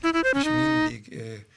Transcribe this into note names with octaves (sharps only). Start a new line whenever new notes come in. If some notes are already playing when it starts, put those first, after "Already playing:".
E4
E4
C5
C#4
D#4